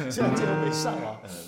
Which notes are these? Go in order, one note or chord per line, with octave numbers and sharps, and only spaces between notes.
C3
A3
D3
D#3